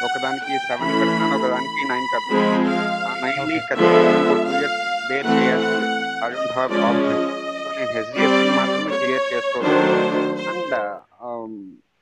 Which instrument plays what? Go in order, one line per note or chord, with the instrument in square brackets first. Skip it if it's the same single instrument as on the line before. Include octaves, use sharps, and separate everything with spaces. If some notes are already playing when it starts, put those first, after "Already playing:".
Already playing: [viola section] F#5
G5
E3 A3 C#4 B5
B5
F3 G#3 C4
F5
D3 F3 G#3 B3 E5
F5
E3 A3 C4 F#5
F#5
D#5
F3 G#3 C#4 D5
D#5
G3 C4 D5
C#5
D#3 F#3 A3 D4 C5
C5